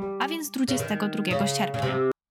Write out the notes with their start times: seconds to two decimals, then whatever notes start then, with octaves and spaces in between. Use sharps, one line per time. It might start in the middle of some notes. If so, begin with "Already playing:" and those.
Already playing: G3
0.68 C#3
0.79 D#3
1.31 C#3
1.74 C#3
1.82 C3